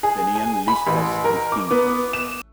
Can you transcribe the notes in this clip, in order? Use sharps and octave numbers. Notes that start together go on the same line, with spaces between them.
G#4
G#5
B5
A1
A#4
D6
B3
E7